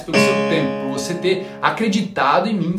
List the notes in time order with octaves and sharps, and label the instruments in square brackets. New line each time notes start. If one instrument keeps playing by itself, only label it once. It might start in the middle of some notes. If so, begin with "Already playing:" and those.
[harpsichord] C#3 G#3